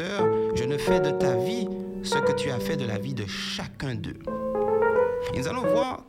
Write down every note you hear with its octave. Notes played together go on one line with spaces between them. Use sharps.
A2 A4
F#3
F#3 A#4
F#3
G3
G3
A#4
G#2 B4
G3
F#3
D#2
G#2
E3
A3 C5
G#4
G2
A4
A#4
F2 B4
F2
D#3 C#5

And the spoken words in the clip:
heure, je ne fais de ta vie ce que tu as fait de la vie de chacun d'eux. Et nous allons voir